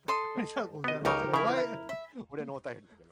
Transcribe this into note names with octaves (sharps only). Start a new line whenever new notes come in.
A4 D#5 C6
B3 D#5
C#2 C#3 D#4 G4 A#4
C#3 E4 A#4
E5